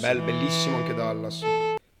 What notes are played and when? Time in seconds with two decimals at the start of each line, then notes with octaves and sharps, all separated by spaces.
0.16 E3
1.42 A4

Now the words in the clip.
bello, bellissimo anche Dallas.